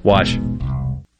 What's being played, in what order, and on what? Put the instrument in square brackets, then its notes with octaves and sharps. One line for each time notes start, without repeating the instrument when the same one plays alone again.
[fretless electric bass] D#1 A1 G#2 B2
E1 C2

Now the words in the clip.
Watch.